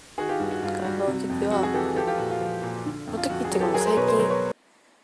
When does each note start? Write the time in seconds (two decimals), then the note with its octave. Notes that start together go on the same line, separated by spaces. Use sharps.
0.18 D#3 F#4 G#4
0.29 F4 G4
0.40 G2 F#4
0.51 F#4
0.62 G2 F4
0.85 G3 F#4
1.07 C3
1.30 F2
1.51 F2 F#4
1.63 F#4 G#4
1.73 E3 G4 A4
1.96 F3 G4 A4
2.07 F4 G4
2.18 A#2 F#4
2.30 F4
2.41 F3
2.63 A#2
2.86 D3
3.07 F2
3.17 F4
3.30 F2 F#4
3.44 F#4 G#4
3.52 F#3
3.60 G4 A4
3.74 F#3 G#4 A#4
3.85 A#4 C5
3.97 B2 B4 C#5
4.08 A#4 C5
4.18 F#3 A#4 C5
4.30 B4 C#5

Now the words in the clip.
だからその時はその時っていうかもう最近